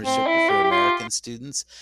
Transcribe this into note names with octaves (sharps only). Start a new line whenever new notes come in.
C4
E4
G4
G4
F4